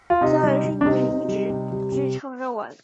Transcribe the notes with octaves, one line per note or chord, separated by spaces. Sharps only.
F4
C3 D#4
G3
G3
D4
C3 D#4
C3
G3
C3
G3
C3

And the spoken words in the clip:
相当于是你是一直支撑着我